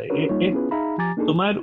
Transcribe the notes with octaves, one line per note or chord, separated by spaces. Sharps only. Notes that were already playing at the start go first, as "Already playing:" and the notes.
C#4 D4 F#4 A#4 B4 C#5
G3 A#3 D#4 F4 C#5
B3 C#4 E4 F4 G#4 B4
D#4 G#4 E5 F5 A#5 B5
F3 G4 G#5 A#5 D6 A6
A#3 D4 D#4 G#4 A4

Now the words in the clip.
e, es, tomar